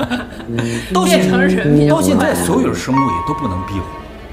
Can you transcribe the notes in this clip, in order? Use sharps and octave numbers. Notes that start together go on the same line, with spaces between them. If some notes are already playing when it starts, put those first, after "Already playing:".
A#2
F#3
D3
F#2
F2
A#5 C#6